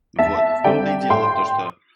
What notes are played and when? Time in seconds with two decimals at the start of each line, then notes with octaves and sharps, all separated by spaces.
0.19 E2 E5 A5
0.64 D3 G3 C4 D5 G5
1.10 A2 G5 C6